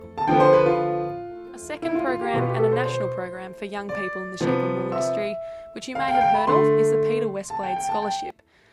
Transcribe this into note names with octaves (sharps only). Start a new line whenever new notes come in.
A5
D3 F3 B3 G5
C5
B4
F4
E4
F4
F4
G4
B2 B3 F4
G4
A4
C5
C5
D5
C3 F3 B3
E5
F5
G5
F5
G5
B5
D3 A3 C6
A5
G5
G5
A5
G5